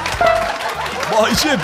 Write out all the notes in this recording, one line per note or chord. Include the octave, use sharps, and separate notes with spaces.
E5 F5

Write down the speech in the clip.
Bayce